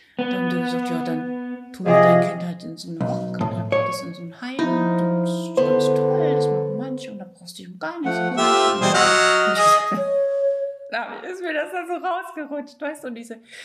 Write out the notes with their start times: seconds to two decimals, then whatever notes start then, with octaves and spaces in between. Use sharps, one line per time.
0.19 B3
1.86 C3 F3 G#4 D#5
3.01 B1
3.41 A2
3.72 C#5
4.59 F3 D#4 E4
5.57 D3 B3 C5
8.05 F3 A3 F#5
8.37 A3 C4 F4 G4 E5
8.81 B2 E3 G3 G#4 C5
8.94 F#3 D#5 F#5 E6 F6
9.56 G#4 D#5 D#6
9.97 C#5